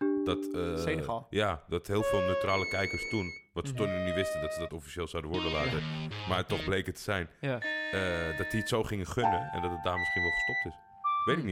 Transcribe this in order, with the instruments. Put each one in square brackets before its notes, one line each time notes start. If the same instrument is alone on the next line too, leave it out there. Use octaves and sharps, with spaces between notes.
[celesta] D4 G4
[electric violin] C#5
C#7
D#5
[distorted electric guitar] D#4
A#3
D#2
G#2
D#3
[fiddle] D#4 [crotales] A6
[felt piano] F5 G5 A5
[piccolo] B6
D6